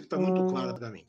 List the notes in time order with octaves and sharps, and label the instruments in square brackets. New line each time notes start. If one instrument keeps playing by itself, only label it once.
[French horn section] F#3